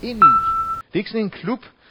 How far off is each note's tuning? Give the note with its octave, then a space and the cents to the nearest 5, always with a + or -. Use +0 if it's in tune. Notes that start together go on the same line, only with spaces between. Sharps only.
E6 +15